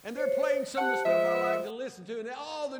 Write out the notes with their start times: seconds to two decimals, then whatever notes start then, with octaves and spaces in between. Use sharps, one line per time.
0.17 C5 C#5
0.78 G4 C5 F#5 A5
1.05 F3 G#3 C5 E5